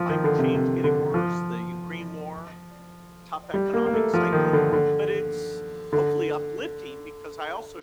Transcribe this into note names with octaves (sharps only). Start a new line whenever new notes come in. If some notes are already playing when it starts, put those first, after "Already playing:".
Already playing: F3
D#3
D3
C3
C3
D3
F3
G3
A#3
A#3
A3
F3
D#3
D3
D3
D3